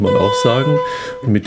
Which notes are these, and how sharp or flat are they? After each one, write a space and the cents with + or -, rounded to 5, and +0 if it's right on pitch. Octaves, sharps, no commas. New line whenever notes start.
B4 +20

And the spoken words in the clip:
man auch sagen. mit